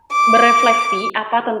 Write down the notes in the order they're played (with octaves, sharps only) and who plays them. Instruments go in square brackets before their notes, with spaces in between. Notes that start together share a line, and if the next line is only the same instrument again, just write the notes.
[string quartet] D6